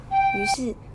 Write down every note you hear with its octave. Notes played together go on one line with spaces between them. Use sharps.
G5